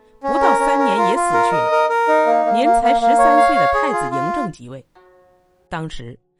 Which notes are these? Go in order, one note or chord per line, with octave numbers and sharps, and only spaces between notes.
C#4
A#4
C#4
A#4
F4
F4
A#4
D#5
A#4
A#4
D#4
A#3
A#3
A#3
A#3
A#3
C#5
F5
C#5
G#4
F4
F4